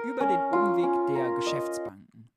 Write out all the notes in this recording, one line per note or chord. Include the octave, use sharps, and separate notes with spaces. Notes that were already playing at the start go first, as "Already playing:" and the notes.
Already playing: A#4
C#4
F4
C#4
A#4
D#5